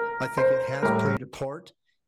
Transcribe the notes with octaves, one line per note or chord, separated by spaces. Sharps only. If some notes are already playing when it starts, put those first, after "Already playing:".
Already playing: A#4
C5
A2 G3 A#4